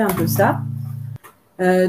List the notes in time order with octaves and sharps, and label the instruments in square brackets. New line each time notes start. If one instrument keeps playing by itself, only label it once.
[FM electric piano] A2 C#3